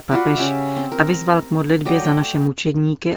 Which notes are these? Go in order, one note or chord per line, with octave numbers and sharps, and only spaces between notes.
F4 F#4 B4 D5
C#3 C#4 G4 E5
C4
A#4
F#3 D5 D#5 G5
A3 G5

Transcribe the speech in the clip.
papež a vyzval k modlitbě za naše mučedníky